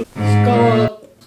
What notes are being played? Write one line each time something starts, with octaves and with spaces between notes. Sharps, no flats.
G#2
A#2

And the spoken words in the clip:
鹿は